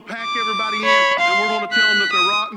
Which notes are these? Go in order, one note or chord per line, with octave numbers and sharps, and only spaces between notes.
D6
C#5 B5
F5 C6
F#6 B6
D#6